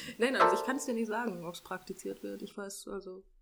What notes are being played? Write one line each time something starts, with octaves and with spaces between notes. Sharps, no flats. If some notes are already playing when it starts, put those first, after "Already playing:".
A4 A#4 C5 D5 E5